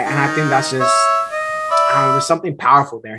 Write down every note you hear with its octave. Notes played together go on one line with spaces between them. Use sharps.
D#3 D#4
C#5 E5
D#5
D5 E5 B5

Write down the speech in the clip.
And I think that's just I don't know, there's something powerful there.